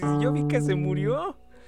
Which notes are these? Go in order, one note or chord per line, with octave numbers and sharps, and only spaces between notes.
D3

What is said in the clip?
Yo vi que se murió.